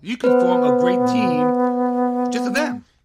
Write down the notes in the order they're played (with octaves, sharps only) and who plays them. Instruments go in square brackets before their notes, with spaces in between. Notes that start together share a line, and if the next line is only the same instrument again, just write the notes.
[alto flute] B3 [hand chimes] B4 C5